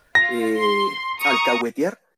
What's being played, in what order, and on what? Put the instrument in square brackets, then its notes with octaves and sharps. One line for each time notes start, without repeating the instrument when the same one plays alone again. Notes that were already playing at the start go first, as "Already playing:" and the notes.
[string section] F4 [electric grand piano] A#6
[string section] C6
A#5 C#6 D#6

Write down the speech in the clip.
eh, alcahuetear